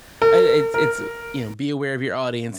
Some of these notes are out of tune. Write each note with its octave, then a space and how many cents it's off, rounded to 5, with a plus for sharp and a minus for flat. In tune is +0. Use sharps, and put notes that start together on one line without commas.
A#4 -45
A#4 +0